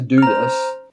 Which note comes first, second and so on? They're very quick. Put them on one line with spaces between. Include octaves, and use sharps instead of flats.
F6 A#5 C5